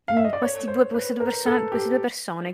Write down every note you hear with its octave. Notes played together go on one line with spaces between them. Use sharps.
F5
E5
D#5
D5
C#5
C5
B4
A#4
A4
G4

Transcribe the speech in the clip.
mm, questi due, queste, due persone, queste due persone